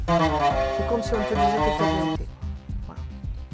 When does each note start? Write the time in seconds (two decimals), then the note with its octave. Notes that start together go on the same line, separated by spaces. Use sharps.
0.08 E3
0.19 D#3
0.29 D3
0.39 C#3
0.50 C3
1.14 B2
1.35 C#3
1.57 D3
1.79 D#3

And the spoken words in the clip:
comme si on te disait tes quatre vérités.